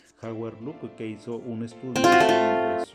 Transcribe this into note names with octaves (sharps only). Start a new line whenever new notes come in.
C4
F4
F#4
A3
F4